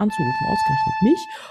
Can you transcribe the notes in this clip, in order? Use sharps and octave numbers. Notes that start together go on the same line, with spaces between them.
A5